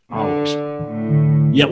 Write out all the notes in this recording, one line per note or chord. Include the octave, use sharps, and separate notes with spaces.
D3
A2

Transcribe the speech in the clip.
always. Yet